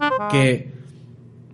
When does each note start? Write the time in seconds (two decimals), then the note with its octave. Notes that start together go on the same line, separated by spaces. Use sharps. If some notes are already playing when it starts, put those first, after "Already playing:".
0.01 D4
0.10 C5
0.19 G#3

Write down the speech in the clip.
que